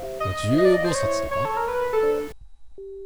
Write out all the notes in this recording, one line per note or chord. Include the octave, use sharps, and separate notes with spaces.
D#5
D#5
D5
D#5
C5
C#5
C#5
A4
A#4
B4
A4